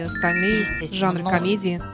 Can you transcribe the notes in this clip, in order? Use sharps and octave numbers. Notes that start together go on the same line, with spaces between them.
F6
A6
A#6
E7
D7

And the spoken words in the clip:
остальные жанры комедии.